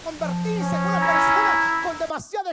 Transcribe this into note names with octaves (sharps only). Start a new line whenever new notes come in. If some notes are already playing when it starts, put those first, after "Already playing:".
F3
C#4
E4 A#5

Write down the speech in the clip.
convertís en una persona con demasiada